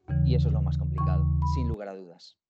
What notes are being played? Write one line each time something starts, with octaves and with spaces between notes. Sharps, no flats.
D#2 C#3 E3
D#2 C#3 E3 C#6
B5